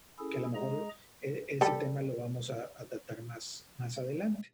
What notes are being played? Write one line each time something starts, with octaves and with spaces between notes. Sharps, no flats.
C#4 E4 G#4 A4
G#3 G#4 D#5 A#5
G3 G4 A4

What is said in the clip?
que a lo mejor eh, ese tema lo vamos a, a tratar más, más adelante.